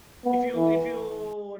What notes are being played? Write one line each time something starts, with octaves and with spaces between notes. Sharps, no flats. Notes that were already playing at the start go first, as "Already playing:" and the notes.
B3
E3